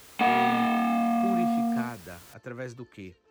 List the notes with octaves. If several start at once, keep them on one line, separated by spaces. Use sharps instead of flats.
A#3 F#5